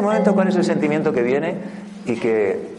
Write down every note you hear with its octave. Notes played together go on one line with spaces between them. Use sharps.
F#3 G#3 C5 C#5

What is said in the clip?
momento, ¿cuál es el sentimiento que viene y que